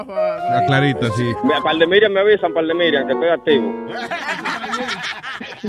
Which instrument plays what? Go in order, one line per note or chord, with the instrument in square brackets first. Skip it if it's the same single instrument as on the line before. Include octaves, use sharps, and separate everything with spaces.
[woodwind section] D#5
F5
F#4
D2
C5
G#4
C6
F#3
[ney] G#4 [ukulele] B4
[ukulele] C#4 C#5 B5 [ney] F4
[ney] B3
[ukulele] D4 F4 F5
F#4 A#4 A5
[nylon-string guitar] A#3 C#4 E4 F4 A4